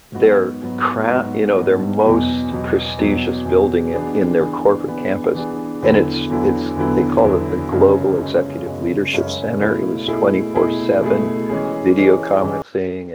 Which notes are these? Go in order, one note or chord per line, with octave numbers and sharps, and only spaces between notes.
G#2 F#3 B3 F#4
G#2 F#3 B3 F#4
G#2 F#3 B3 F#4
G#2 F#3 B3 F#4
E2 B2 F#3
E2 B2 F#3
E2 B2 F#3
E2 B2 F#3
E3 B3 D4 G#4
E3 B3 D4 G#4
E3 B3 D4 G#4
E3 B3 D4 G#4
E2 D3 F#3 B3 E4
E2 D3 F#3 B3 E4
E2 D3 F#3 B3 E4
E2 D3 F#3 B3 E4
F#2 C#3 G#3 C#4
F#2 C#3 G#3 C#4
F#2 C#3 G#3 C#4
F#2 C#3 G#3 C#4
B2 A3 E4 G#4
B2 A3 E4 G#4
B2 A3 E4 G#4
B2 A3 E4 G#4
E3 G#3 C#4 G#4
E3 G#3 C#4 G#4
E3 G#3 C#4 G#4